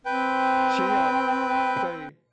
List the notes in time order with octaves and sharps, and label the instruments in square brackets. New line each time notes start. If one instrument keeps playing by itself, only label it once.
[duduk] C4 [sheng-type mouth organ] B4 G5